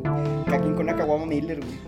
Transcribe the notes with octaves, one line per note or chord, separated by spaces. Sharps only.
D3 E4
F3 A3
E4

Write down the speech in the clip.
güey. Quien con una caguama Miller, güey.